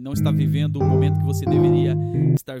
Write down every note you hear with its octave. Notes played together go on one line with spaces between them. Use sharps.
G#2 D#3
G2 D#3 G4
G#2 D#3 F4
C3 D#3